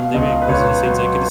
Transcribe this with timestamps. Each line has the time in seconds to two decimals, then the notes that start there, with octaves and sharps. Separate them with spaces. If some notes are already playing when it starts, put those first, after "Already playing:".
Already playing: B2 F5
0.14 C#2 D#5
0.42 B4
0.49 C#2 C#5
0.83 F#3